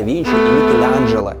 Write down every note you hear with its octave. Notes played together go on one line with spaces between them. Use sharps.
A3 B3